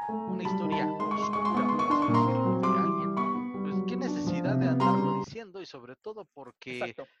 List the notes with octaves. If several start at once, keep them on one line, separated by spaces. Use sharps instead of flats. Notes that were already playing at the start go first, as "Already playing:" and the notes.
Already playing: G#5 A#5
A3
F#3
G3 A5 B5
D#3
A5 B5
D#3
G#3 C6
C#6
G#3 C6
G#3 C#6
C6
B3 C#6
D#3 C6
C#6
D4 C6
C#6
A#2
A#5 C6
C4
F#3
G3 C6 D6
E3
G3
B3 B5 C#6
B3
G3
F#3
B3
D4
F3
C3
B3
G3 A#5 C6
C#3